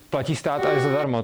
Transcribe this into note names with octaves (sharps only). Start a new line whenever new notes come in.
F#4 G4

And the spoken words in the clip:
platí stát a je zadarmo.